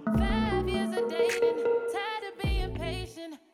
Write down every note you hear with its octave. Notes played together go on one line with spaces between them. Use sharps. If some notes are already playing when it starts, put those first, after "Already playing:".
A3
A3
F#4
A3
A#4
A#4
A#4
A#4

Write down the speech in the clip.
Five years of dating, tired of being patient.